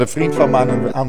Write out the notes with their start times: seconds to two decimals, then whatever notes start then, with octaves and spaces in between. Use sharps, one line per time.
0.20 D3 F#4 A4
0.36 A3 C4 G4 B4
0.52 D3
0.68 A3 C4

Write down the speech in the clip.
een vriend van mij aan, aan